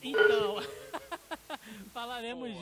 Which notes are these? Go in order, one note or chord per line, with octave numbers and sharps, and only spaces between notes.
G#4 A4